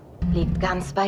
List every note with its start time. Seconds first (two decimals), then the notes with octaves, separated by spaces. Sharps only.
0.22 F3
0.32 D3
0.42 A#3
0.52 C#3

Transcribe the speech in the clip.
liegt ganz bei